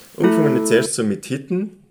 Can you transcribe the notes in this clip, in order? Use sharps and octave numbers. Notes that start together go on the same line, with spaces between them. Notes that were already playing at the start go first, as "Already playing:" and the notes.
A3 E4 A4